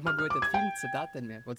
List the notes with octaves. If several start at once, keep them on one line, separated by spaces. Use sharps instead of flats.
F6
F6
D6
G#6
G5